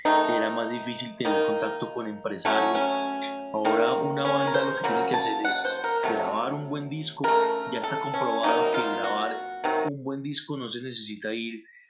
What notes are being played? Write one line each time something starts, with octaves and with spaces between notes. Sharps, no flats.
C3 D#3 A3 D#4
D#3 A#3 D#4
C#3 F#3 A3 C#4
C#4
C3 D#3 A#3
C#4
A#4
C5
C#3 F#3 A#3
A5
F#5
C5
A#4
C3 F#3 A3
C#3 A3 A#4
A4
C#4
C3 F#3 A#3 D#4
F4
F#4
C3 D#3 F#3